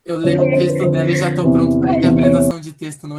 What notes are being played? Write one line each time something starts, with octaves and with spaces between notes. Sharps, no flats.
F2 D3 F3 C#5
C5
C5
B4
F2 D3 F3 C5
E2 C3 E3
E2 C3 E3
C#5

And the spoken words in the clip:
Eu leio o texto dela e já tô pronto para Ai, interpretação de texto no